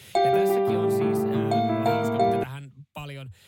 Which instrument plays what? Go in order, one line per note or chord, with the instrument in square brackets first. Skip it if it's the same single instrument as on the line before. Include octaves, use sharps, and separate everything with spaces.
[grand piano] G4 [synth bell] F5
[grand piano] G3
G4
A2
G3
A2
A2
A2
[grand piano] A#3 [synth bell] F5
[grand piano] E4
[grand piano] A#4 [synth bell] F5
[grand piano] A#3
[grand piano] G3 [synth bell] F5